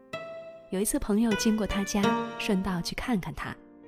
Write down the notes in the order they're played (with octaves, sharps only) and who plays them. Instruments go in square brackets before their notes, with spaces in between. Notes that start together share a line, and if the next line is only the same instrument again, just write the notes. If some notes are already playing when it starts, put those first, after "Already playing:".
[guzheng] E5
B4
D5
A#3